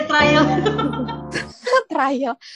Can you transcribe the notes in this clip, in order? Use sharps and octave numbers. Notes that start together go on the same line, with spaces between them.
D2 D3 F3 C4 D5